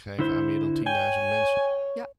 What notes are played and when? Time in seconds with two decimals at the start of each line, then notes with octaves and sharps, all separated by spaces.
0.19 D3 E4 C5
0.87 C#5 G5 G#5